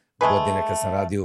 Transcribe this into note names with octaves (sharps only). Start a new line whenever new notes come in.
G#3 A3 G#4 B4